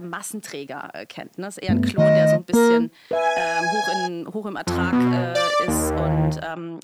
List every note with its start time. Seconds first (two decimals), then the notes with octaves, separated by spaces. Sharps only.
1.68 G2 A3 B3
1.98 D#3 A3 D#5
2.53 A#3 A#4
3.11 B4 E5 G#5
4.67 F2
4.92 B2
5.35 D5
5.68 D#2